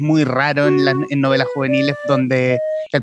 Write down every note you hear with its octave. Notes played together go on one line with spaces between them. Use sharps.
F#4
B4
D5
D#5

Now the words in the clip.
muy raro en, las novelas juveniles, donde el